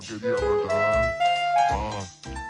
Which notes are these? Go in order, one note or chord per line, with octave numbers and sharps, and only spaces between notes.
B4
G#4
E5
F5
G#5